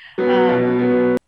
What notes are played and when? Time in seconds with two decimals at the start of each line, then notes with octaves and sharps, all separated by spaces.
0.18 F#3 B3
0.49 B2
0.79 F#3 B3